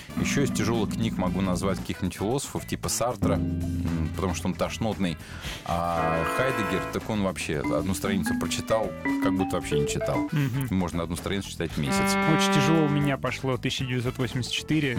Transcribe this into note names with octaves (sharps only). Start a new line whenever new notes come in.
A#1 G3 B3
F2 D#3 G#3 C4
A3 C#4 E4 F4 A4 B4
D4
A3
B3
C#5
C#4
C#4
G5
A4
E5
D4
G3